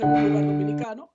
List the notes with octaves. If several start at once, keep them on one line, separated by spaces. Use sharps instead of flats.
D3 F#5